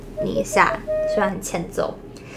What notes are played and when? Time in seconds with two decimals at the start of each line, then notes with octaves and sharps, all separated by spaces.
0.17 D#5
0.35 C#5
0.52 D#5
0.69 E5
0.87 D#5